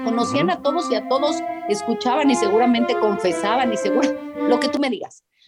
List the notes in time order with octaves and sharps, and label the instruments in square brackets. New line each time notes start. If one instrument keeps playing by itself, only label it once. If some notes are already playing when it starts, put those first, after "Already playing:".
Already playing: [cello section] C4
[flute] D6
[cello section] C4 [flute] E6
[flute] D6
E5
F5
[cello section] E4
G#4
[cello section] F4 [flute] G#5
[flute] F5
[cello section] F4 [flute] D5
[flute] G#4
G#4
A4
[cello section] E4 [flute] B4
[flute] C5
[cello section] D4
[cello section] D4 [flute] B4
[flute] D5